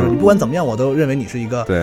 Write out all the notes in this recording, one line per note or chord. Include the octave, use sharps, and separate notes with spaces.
F4
D4
A3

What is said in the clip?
说你不管怎么样，我都认为你是一个